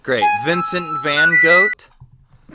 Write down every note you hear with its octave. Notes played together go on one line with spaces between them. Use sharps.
G#5
E6
F#6
B6
B6